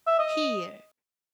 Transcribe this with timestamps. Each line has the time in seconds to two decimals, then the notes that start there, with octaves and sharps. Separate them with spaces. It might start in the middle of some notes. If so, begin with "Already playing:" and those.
0.07 E5
0.19 D#5